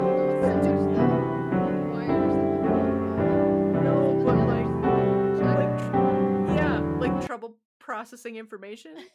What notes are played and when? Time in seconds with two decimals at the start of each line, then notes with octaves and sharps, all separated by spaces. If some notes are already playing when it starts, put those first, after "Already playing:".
Already playing: D3 F#3 C4 G4 C5
0.41 F#2 D3 G3 D4
0.97 C3 E3 B3 F#4 B4
1.51 D3 F#3 C4
2.07 F#2 D3 G3 C4 E4
2.63 F#2 F#3 A3 C4 G4
3.17 G2 E3 G3 D4
3.73 C3 E3 G3 D4
4.27 E2 C3 F#3 A3
4.83 C3 G3 C4 F#4 A4
5.38 B2 F#3 A3 D4
5.93 G2 F#3 C4 G4
6.48 E2 D3 F#3
7.04 F#3 C4 F#4